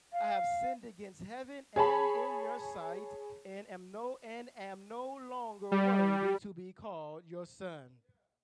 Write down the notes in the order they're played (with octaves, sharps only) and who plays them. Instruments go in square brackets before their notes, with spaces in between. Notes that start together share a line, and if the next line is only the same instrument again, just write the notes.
[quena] F5
[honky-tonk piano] G#4 C#5 A5 B5
[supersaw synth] G3